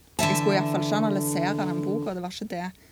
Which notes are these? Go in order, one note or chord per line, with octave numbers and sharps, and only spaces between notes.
D3 E3 E5 A5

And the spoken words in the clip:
Jeg skulle iallfall ikke analysere den boka, det var ikke det